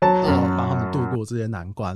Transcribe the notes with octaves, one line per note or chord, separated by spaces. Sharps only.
F#3 A5
F#2